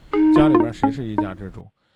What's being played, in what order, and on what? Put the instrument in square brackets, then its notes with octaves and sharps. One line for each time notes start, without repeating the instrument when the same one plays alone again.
[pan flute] D#4 [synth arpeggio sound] G#4
[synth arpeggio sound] F4
F4
D#4
C#4
D#4